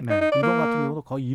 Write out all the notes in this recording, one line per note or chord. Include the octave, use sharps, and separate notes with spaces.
D#4
D#4
D5
A#3